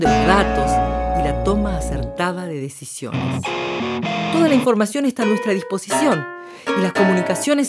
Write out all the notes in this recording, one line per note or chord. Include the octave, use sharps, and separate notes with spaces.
A#1 G#2 C#3 A3 C#4 F#5
F#2 C3
F4 G#4 C5 G#5
A#3 F#4
E3 G#3 E4 A#4 F5
D3 B3 C#4
A#4 B4
B2 G3 C4 G#4 E5 A#5
F4
A#3 C#4 A#4
A2 G3 A3 C#4 D#4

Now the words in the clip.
de los datos y la toma acertada de decisiones. Toda la información está a nuestra disposición y las comunicaciones